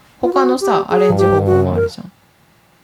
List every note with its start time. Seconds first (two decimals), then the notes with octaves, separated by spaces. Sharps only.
0.23 F4
0.33 F#4
0.61 G4
0.90 G#4
1.18 G4
1.47 F#4
1.75 A#4